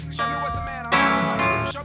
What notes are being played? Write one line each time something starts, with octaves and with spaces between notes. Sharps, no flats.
A#3
E3 F#3 A3 C#4 E4
A2 F4